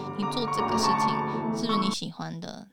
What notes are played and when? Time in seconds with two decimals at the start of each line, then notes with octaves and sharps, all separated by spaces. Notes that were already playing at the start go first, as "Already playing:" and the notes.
Already playing: G1 G2 D3 A#5 D6
0.23 A#5 D6
0.48 C#6
0.58 D2 D3 A3 A#5 D6
0.72 A#5 D6
0.83 A5 C#6
0.95 A5 C#6
1.32 E2 E3 A3
1.69 C#6 E6